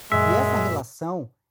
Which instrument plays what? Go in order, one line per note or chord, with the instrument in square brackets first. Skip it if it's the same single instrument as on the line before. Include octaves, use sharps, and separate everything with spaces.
[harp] F#2 A#2 F#3 [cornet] G#3 [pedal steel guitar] E5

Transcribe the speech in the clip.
E essa relação